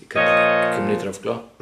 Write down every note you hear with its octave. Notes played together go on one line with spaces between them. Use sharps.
A#2 F3 C#5 D#5